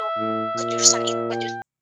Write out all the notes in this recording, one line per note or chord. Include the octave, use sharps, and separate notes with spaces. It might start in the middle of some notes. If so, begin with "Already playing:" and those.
Already playing: E5
A2
A#2
G5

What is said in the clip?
tuh ke jurusan itu ke jurusan